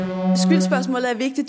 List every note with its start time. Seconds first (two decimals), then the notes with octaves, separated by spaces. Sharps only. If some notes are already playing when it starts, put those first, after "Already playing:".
Already playing: F#3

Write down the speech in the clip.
Skyldspørgsmålet er vigtigt.